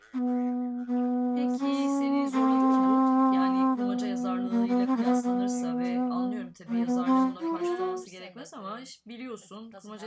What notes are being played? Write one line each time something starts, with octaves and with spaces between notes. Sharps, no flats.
C4
B3
B3
C#4
C4
B3
A#3
B3
C4
A#3
B3
B3
A#3
B3
C4
E4
F4
F#4